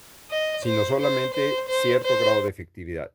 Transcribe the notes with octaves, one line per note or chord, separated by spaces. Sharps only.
D#5
C5
C5
C5
C5
C5